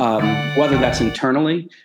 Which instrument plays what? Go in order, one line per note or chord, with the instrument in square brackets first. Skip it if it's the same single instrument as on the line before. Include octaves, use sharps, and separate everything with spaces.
[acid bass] D3 [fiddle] D5 F#5
[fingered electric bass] E1 A#1 [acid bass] D#3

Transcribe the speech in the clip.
um, whether that's internally.